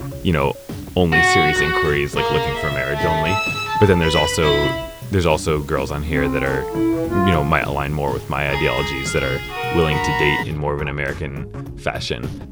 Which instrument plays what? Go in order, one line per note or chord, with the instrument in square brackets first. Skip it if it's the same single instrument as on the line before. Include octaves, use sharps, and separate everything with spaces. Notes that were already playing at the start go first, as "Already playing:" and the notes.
[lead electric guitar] F#4
[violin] A#3
E5
A3
E6
A5
B4
E4
[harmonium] C4
A4
E4
E3
F4
[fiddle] G#4 [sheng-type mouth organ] A#5
[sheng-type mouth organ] F6
[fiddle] F#4 A#4 [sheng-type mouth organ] D#6
[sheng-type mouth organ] A#5 B5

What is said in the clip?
you know, only serious inquiries like looking for marriage only. But then there's also there's also girls on here that are you know might align more with my ideologies that are willing to date in more of an American fashion.